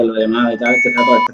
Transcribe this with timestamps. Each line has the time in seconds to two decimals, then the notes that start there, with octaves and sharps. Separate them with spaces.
0.21 A6
0.66 C#7
0.98 B5